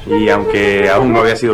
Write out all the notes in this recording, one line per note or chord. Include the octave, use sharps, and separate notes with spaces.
A#4
A#4
A4
G#4
G#4
G4
E4
F4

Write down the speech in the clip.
y aunque aún no había sido